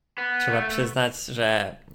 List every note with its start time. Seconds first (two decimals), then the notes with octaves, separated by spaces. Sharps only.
0.18 B3
0.49 A3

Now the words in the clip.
trzeba przyznać, że